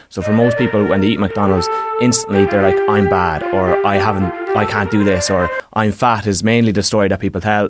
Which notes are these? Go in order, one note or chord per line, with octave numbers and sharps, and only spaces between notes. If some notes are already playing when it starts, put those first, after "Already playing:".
D#5
D5
A#4
A#4
A4
G4
A4
G4
F4
G4
F4
G4
G4
A4
F4
F4
G4
A4
A#4
A#4
C5
D5
D#5
C5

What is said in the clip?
So for most people, when they eat McDonald's, instantly they're like, I'm bad or I haven't I can't do this or I'm fat is mainly the story that people tell